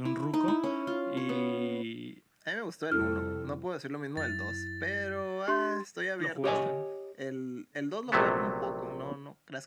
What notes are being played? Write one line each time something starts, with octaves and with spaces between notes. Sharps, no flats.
E4
D#4
E4
C#4
F4
C#5
B3
F2 C3 G3 E4 A4 F6
F#2 E4 A6
D4 G4 C6
G4 C#5 D#5 G#5
A#1 C3 F#3 A3 B3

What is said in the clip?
un ruco. Y. A mí me gustó el 1. No puedo decir lo mismo del 2. Pero ah, estoy abierto. ¿Lo jugaste? El, el 2 lo jugué un poco. No, no creas